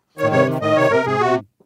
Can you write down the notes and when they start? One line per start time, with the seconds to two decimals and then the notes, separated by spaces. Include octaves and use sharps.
0.18 D#3 C#5
0.32 C3 C#5
0.47 D#3
0.61 D#3 D#5
0.76 C3 C#5
0.91 C3 A#4
1.06 C3 G#4
1.20 C3 F#4